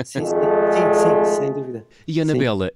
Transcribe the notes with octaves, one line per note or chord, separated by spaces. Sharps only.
G#1 F2 G#3 A3